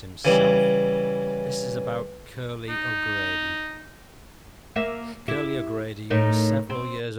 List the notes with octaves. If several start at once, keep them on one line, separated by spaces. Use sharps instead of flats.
C#3 E3 G3
D#4
A#3 E5
E4 G4
A2 D#4 A#4
C4